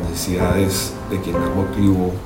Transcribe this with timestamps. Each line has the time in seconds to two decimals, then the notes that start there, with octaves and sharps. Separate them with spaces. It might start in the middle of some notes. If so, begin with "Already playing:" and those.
Already playing: E2 C3 E3
0.40 A2 G3 C4 A4
1.34 C3 G3 C4 C5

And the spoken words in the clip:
necesidades de quien da motivo